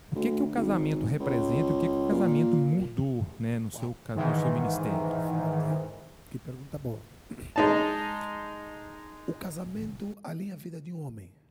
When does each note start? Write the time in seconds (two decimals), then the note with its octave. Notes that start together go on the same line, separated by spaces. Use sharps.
0.15 D2
0.56 G#1
1.20 C#2
2.12 A#2
4.15 G#2 D#3 E3
7.56 G#3 D#4 A5